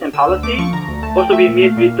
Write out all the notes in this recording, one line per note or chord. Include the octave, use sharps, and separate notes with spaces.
D3 E6
D2
A3 D6
F3 C#6
D3 A#5
D2
A3 A5
F3 G5
A3 E5
A#2
A3 F5
A#2